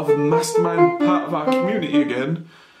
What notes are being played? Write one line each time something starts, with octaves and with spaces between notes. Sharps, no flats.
A4
A#4
A4
F4
D4
C4
D4